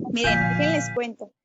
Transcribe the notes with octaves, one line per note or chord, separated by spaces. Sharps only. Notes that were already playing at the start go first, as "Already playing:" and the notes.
A#2 D3 F3 F5 G#5 G6 B6